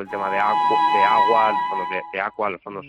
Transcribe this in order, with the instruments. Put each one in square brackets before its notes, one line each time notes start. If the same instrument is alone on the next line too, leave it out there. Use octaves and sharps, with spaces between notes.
[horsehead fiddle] G#5 B5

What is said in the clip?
el tema de, de agua, los fondos de, agua, los fondos mm.